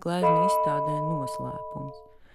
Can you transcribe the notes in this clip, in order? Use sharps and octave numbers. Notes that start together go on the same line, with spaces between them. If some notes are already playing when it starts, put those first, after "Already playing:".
A4 D#5 F5 B5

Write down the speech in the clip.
gleznu izstādē noslēpums.